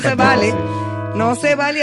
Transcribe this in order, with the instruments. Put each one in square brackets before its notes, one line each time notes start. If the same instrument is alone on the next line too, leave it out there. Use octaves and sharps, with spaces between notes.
[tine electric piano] G#2 [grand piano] D#4 B4 C#5 [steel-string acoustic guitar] E4 D5 E5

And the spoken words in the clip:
se vale. No se vale